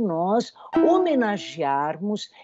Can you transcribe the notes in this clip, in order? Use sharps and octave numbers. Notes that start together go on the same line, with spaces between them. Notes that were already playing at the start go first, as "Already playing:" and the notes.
E4 E5 G5 A#5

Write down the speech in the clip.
nós homenagearmos